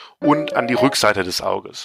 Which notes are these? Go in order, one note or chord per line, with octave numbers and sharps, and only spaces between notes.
D4 F#4 D5
C#5 F5
G#4 C#5 D#5 G#5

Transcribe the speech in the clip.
und an die Rückseite des Auges.